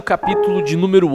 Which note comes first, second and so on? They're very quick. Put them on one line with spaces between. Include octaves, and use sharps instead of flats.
G#5 A5 G#4